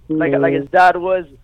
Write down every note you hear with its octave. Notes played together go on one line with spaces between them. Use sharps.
D#3
C#3